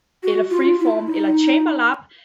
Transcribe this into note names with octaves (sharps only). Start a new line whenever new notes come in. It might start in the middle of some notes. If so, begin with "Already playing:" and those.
F#4
F4
E4
D#4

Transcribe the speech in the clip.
eller freeform, eller chamberlab,